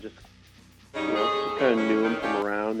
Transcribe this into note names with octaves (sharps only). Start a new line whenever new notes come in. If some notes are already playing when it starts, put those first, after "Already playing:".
C#3 F#3 G3 D#4
A3 C4 G#4
D2 A3
G2 E3 F3 C#4
E2 A2 D#3
C#4 D4 F4 G4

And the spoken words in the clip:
just you know just kind of knew him from around,